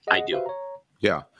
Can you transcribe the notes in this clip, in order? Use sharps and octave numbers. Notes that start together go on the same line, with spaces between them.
G#4 D#5 F#5
F#4 G4 B4 C5 E5 F5
C#5 A#5